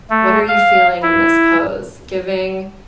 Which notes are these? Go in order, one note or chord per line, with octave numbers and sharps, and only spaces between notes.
A3
F5
E4